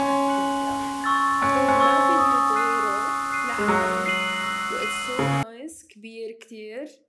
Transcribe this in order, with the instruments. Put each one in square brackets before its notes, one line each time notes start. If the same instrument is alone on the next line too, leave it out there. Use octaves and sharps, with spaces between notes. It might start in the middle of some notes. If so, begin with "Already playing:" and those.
Already playing: [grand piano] C#4 [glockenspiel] C6
[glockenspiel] F#6 C#7 F#7
G#5
C#6 E6 A6
[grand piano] C#4 [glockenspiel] G#5
[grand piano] C4
C#4
[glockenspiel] C#6 E6 A6
D#6
F#6 C7 D#7
D#6
F#6 C7 D#7
[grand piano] G#3
[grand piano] F#3 [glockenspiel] E6
[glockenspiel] C7 D#7 F#7
E6
C7 D#7 F#7
[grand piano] C#3 [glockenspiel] G#5